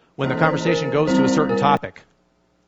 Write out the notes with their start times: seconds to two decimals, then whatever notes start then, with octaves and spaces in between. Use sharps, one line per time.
0.24 E3 A#3 C#4 E4 C5
0.45 C5
0.66 A#4
1.07 G3 C4 E4 C5
1.49 A#4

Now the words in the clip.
when the conversation goes to a certain topic,